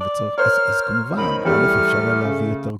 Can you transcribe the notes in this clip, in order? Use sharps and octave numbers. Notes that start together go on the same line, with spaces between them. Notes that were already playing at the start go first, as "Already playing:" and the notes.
D5
A#4 C5 C#5 F6
D#3 B5
E2 G3 A3 F6
C#3